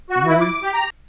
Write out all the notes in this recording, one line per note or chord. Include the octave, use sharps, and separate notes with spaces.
F#4
E4
D6
G4
A#5